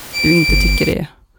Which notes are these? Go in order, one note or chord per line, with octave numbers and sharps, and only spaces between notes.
D7
G1